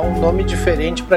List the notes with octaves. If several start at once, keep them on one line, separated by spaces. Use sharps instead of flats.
G#1 F#2 G#4 F#5
B3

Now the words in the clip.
um nome diferente para